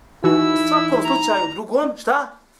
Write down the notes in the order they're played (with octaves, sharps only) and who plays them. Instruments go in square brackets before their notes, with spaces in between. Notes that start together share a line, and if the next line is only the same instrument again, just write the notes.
[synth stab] E3 F#4 [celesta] D#4 [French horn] E4 [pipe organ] E6
[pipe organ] A#5